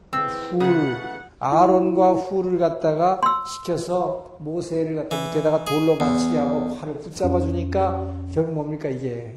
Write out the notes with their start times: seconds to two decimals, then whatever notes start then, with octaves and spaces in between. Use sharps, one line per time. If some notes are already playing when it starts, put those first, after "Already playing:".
0.13 E3 G#3 B3 C4 E6
0.60 C#3 A3 F#5 D#6
1.52 E4
3.23 C6 E6
5.11 E3
5.67 G#4
6.00 E2
7.24 F2 C#4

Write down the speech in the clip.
훌 아론과 훌을 갖다가 시켜서 모세를 갖다 밑에다가 돌로 받치게 하고 팔을 붙잡아 주니까 결국 뭡니까 이게